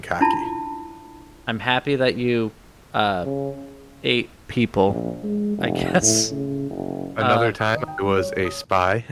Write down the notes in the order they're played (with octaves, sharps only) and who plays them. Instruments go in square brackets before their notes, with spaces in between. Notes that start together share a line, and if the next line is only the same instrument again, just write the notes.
[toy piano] D4 E4 F4 A5 B5
[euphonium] C#3
[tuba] A#1
G#3
F1
A2
C#3
F#1
[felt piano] D#6
D#3
G5
G3
C#5
D#6